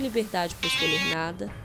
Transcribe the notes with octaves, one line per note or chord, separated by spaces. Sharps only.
C4
C#4